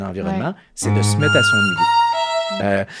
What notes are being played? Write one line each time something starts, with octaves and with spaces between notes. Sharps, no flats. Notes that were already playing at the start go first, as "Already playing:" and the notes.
G#2
F6
A#5
E5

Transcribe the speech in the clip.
environnement, c'est de se mettre à son niveau. Mhm. Euh,